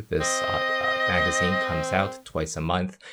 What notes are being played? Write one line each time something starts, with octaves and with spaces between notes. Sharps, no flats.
C4 D#5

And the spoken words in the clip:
This uh, uh, magazine comes out twice a month,